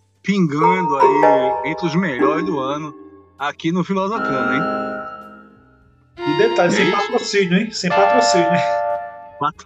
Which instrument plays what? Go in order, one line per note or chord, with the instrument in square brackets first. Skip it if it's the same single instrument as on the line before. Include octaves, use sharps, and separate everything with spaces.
[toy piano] A4 A#5
G4 G#4 A#5 B5
B4 C#5 D#5 G#5 A5
D4 D#4 G4
[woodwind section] C2 G#2 G#3 C4 E6 F6
[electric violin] F4 A#5
G#4 A4
[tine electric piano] D5 F5 A5